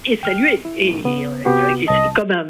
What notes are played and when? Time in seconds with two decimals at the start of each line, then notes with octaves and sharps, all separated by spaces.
0.23 G5 F6
0.65 E4
1.05 C#3 B3
1.45 C3 B3 F#4 G4
1.88 C2 D#5 A5